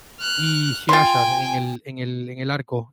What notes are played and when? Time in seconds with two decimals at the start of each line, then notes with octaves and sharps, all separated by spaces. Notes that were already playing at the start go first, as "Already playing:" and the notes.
0.21 F6 F#6
0.89 F4 G5 G#5 C6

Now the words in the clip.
y Shiashar en el, en el, en el arco.